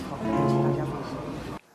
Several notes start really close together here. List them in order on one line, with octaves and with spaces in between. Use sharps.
A3 E4 C#4 F4 C#3